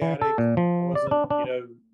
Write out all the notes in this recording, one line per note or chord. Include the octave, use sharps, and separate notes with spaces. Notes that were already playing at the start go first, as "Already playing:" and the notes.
E3
A4
A#2
F3
D5
D4
D4